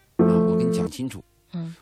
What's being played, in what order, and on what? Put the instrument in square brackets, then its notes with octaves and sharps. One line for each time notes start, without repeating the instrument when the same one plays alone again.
[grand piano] F3 A3